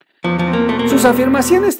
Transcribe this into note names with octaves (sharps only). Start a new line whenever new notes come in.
E2 F3
F3
C4
A#3
B2 A3
A#3
G3 A3
E2
C4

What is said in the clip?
Sus afirmaciones